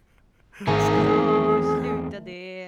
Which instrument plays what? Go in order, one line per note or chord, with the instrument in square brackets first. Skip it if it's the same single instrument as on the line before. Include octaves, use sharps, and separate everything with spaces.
[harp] G#1 A3 A#5 [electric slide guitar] E2 C4 G#5 [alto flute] G#4
[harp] A3